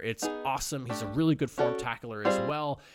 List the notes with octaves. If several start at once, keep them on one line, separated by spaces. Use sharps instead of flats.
B3 D#4 G#4
A3 D4 G4
C#4 F#4 A4 D5
G3 C4 F4 G#4 C5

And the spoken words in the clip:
It's awesome. He's a really good form tackler as well.